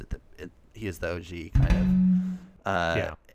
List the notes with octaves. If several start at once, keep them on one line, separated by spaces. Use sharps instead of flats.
C#3
D#3
F#3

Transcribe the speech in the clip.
At the it, he is the OG kind of, uh, Yeah.